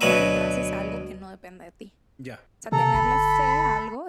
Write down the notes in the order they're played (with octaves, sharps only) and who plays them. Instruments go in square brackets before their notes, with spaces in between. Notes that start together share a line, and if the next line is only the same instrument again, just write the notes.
[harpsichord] D2 B2 F#3 B4 E5
[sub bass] C3 [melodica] A4 [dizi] A#5
[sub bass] G1 [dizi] B5